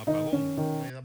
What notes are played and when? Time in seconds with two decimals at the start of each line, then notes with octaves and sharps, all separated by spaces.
0.07 D#3 D#4
0.32 D#3 C#4
0.57 D#3